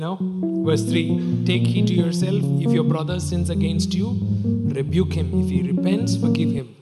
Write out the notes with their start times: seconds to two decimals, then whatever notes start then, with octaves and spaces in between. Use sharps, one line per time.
0.20 F#3
0.43 E4
0.65 A2
0.87 B3
1.10 F3
1.32 A#2
1.54 A#2
1.77 G#3
1.98 F3
2.21 C#3
2.43 C#3
2.66 A#3
2.88 D3
3.10 F2
3.32 F2
3.55 G3
3.77 F3
3.99 G#2
4.22 G#2
4.44 A#3
4.66 D3
4.89 F2
5.11 F2
5.33 F#3
5.56 F3
5.78 C#4
6.00 A2
6.23 A#3